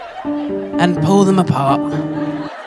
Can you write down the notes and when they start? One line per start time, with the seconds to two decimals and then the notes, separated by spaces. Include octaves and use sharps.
0.25 D4
0.49 G3
0.73 D4
0.97 D#3
1.21 G3
1.44 G3
1.68 D4
1.92 D#3
2.16 D4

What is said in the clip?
and pull them apart